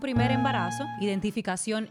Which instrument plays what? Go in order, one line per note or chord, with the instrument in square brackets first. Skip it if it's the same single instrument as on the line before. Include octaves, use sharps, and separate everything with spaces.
[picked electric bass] A#2 A#3 [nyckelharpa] G#5